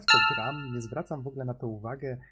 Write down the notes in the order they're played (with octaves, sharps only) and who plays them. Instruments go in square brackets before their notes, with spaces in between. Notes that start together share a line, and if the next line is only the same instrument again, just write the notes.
[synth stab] A5 E6 F6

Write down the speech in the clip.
w to gram, nie zwracam w ogóle na to uwagę,